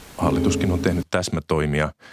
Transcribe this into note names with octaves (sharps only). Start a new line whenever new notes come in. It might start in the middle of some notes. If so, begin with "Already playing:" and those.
F2 C#3 G#3